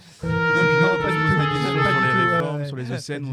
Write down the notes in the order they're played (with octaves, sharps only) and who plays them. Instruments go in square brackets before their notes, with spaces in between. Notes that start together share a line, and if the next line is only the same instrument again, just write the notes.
[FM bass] E3 [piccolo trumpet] A#4
[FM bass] D#3
E3
[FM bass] D#3 [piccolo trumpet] A4
[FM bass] D3
[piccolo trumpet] G#4
[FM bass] C#3
[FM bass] C3 [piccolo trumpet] A4
[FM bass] A#2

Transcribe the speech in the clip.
non, puis non, on se pose des questions sur les réformes, sur les ECN, on